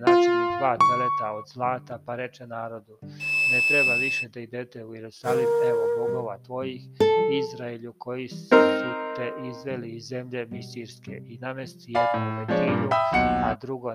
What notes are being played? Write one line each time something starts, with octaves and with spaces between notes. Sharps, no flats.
F4
C#6
E7
A#4
A4
C4 D#4 A#4
D5 F5 G#5 B5
A2
F3 G#3 D4 C#5
G2 A#2
E5 G5 B5 D#6 E6
D#1 B1 F#5 C#7